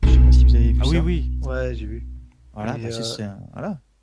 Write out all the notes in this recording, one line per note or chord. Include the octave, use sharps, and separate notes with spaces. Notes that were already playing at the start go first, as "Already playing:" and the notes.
B1 D#4